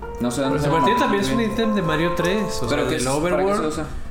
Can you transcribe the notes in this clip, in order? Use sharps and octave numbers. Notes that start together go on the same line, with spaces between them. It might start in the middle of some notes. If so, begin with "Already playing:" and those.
A#4
A4
B5
C4
C5
C4
A#5
A3
D5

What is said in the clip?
no sé dónde Pues está el martillo también es un ítem de Mario 3. O Pero sea, que en es el para qué se Overworld.